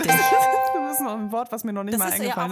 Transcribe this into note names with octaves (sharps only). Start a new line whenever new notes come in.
C5 G5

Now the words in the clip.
Richtig. Das ist noch ein Wort, was mir noch nicht Das mal ist ja auch eingefallen